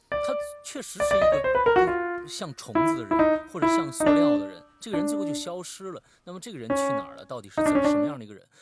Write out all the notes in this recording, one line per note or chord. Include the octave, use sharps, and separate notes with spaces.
D5
D5
D5
D#5
C#5
C5
B4
A#4
F#4
F4
E4
E4
D#4
E4
D#4
D4
D4
C#4
D#4
D4
C#4
D4